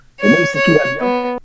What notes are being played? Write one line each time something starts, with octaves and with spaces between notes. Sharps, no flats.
C#5
C#5
B3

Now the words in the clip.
Mais même si tout va bien,